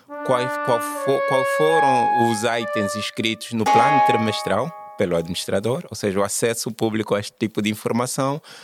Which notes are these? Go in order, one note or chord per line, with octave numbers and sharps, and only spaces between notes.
D4
C#5
G#5
D5
G#4 C#5 D#5 G#5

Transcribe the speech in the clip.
qual, qual, for, qual foram os itens escritos no plano trimestral, pelo administrador, ou seja, o acesso público a este tipo de informação,